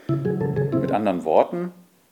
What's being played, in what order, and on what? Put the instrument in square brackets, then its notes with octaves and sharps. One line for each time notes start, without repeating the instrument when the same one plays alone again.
[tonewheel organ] C#3 E4
F#3 G#4
C#3 A4
C#3 G#4
C4 E4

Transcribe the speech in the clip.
Mit anderen Worten,